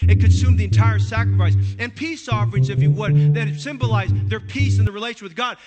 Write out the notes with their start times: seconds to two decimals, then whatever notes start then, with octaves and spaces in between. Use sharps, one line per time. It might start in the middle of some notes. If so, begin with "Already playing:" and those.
0.02 F2
0.13 G2
0.23 F2
0.34 G2
0.44 F2
0.71 A2
0.79 G2
1.17 G2
2.32 A#2
2.56 C3
2.77 C3
2.82 D3
3.07 D3
3.83 A#2
4.08 G2
4.59 G2